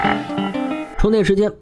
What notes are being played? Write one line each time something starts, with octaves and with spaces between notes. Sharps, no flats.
G#3 D4
D4
G3
C4 D4
D#4